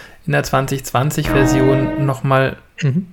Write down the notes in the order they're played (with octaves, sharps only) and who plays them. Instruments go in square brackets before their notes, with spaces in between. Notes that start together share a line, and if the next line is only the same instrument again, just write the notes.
[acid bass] E1 [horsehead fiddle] D#4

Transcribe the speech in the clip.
in der 2020-Version nochmal mhm.